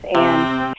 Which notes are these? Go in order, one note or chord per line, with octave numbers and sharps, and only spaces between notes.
C3 C4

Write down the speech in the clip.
And